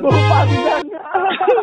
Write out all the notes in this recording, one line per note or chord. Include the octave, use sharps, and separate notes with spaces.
G#2 G#4 C5
F4 A#4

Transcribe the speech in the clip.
Bau pandan.